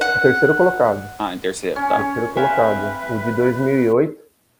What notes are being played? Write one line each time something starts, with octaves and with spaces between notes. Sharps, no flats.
F#5
C#4
C4 G4 B4 E5 F5 G#5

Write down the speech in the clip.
terceiro colocado. Ah, em terceiro, tá. Terceiro colocado. O de 2008.